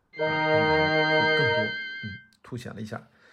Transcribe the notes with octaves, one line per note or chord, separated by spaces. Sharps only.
D#3 A#4 D#5 A#5 G6 C7